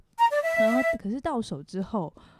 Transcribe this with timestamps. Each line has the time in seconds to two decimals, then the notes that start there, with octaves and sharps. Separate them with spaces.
0.19 A#5
0.30 D5
0.42 E5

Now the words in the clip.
然后可是到手之后，